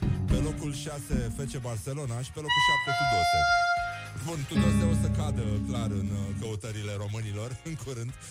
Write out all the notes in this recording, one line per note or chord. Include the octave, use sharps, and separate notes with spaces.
F#2 C#3
D3
A#3
B5
F5
D2 G#2 C#3 G3 G#3 C#4